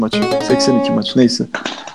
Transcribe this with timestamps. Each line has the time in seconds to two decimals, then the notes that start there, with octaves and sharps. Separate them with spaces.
0.13 G#3
0.22 F#4
0.31 C#4
0.40 D#4
0.50 C#4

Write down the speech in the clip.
maç. 82 maç neyse.